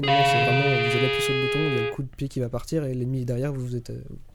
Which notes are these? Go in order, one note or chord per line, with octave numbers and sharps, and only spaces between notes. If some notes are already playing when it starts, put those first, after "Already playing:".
G#4 F5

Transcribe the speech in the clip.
Non, non, c'est vraiment, vous allez appuyer sur le bouton, il y a le coup de pied qui va partir et l'ennemi est derrière, vous, vous êtes, euh,